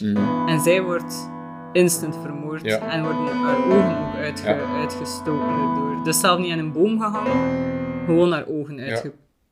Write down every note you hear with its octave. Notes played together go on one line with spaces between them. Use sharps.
G2 E3 B3
A2 E3
A3
B3
B3
C4
F#2 D3 A3
B3
B3
B3
A3
A2 E3 B3
B3
E2 B2 C4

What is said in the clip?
Mhm. En zij wordt instant vermoord. Ja. En worden haar ogen ook uitge- Ja. uitgestoken erdoor. Dus zelf niet aan een boom gehangen, gewoon haar ogen uitge-